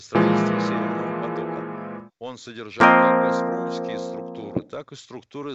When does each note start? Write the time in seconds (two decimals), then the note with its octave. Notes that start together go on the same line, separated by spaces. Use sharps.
0.14 A#2 E3 F3 G#3 A#3
2.80 F3 A#3 C4 A#4 D#5